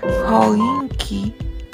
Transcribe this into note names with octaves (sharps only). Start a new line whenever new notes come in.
G1 G2 F#3 C5
A#5
C6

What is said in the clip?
choinki,